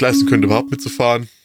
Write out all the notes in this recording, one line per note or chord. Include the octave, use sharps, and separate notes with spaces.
C#4